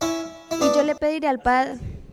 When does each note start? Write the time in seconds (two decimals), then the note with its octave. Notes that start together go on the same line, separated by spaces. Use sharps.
0.01 C#4 E4
0.51 E4
0.61 B3 D4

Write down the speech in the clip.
Y yo le pediré al Padre,